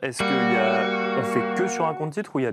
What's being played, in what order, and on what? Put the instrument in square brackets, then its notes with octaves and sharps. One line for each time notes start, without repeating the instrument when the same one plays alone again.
[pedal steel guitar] G3 [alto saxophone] A#3 [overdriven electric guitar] F#4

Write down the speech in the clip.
Est-ce qu'il y a, on fait que sur un compte titre ou il y a